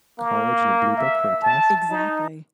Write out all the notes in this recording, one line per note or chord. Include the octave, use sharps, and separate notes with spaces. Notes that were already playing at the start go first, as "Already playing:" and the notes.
A#3
E5
A5
D#4